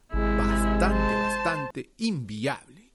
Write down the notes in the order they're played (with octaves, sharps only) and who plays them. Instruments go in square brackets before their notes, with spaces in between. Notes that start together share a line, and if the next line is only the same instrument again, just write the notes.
[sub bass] G#1 [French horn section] C3 G#3 [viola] E4
[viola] C5 A5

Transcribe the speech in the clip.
bastante, bastante inviable.